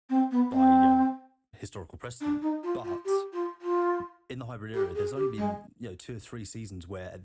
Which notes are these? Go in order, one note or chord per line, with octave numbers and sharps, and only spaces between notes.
C4
B3
C4
D4
D#4
F4
F4
G4
F4
F4
G4
G#4
G4
G#3